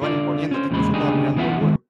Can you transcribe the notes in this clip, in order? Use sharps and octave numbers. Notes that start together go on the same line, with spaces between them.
D3 F4 D5
C#4 C5
E2 A#2 C#3 G#3 B5
D2 C#3 D4 D#4 G4 G#4
C2 E3 B3 F4 E5 F#5
D#3 G#3